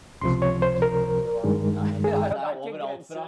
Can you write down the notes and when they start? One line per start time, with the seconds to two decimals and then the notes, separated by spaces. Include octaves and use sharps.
0.21 C#2 C3 F3 C6
0.42 C#5
0.62 C5
0.82 A#4
1.44 G2 D#3 G#3
2.04 G#4